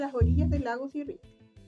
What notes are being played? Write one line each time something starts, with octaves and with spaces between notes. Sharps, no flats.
E2